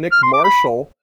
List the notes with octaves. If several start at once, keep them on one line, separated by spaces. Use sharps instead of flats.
F6
C6
D6
B5